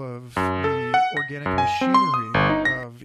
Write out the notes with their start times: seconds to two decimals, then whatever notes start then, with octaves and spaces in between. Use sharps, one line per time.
0.36 F#2
0.64 A4
0.94 F#5
1.17 A#6
1.46 F#2
1.58 G#5
1.81 C4
1.94 C6
2.14 D#6
2.34 G1
2.49 D#4
2.65 A#6